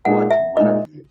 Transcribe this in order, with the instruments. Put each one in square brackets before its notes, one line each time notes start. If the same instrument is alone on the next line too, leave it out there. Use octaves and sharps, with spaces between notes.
[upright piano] A#2 G#3 D#4 G#4 [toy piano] F#5
[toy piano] E5
[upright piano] A#2 G#3 D#4 G#4 [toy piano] D#5